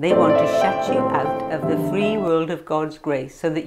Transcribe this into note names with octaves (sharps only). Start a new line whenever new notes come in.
A2 A3 C4 D5
D5
E5
E5
G5
A2 A3 C4 G5
G5
E2 D3 G3 E5
E5